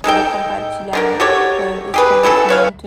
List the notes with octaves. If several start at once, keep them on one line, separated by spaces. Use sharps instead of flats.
G#3 D#4 A4 G5
D3 E3 A#4
F#4 G4 A4 C#5
G4 G#4 B4
E3 F#3 C#4 A4
B4 C#5 F5